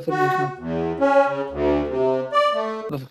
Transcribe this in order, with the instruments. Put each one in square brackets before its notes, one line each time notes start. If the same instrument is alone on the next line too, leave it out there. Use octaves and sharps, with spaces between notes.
[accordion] F#4
E2
C#4
C#3
D2
C3
D5
A3